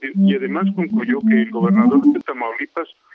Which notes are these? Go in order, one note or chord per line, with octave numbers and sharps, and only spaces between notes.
G3
G3
F#3
A3
B3
A3
F#3
G3
A3
B3
C#4
D4